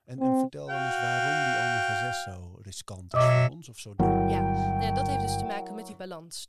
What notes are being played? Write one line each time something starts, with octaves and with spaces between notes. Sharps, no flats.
C4
F#4 F5 G5
B2 F#3 D#5 E5 D6
G1 F#3 E4 A#4 G5